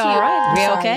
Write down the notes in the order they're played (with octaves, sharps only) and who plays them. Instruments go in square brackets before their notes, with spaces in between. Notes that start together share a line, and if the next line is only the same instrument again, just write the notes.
[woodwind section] C5 G#5 A#5 C6